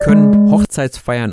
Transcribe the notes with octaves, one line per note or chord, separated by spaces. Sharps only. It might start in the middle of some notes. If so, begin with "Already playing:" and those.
Already playing: D5
G#3
G#3